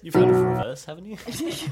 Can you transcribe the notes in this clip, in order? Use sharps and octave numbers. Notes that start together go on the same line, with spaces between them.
B1 B2 F#3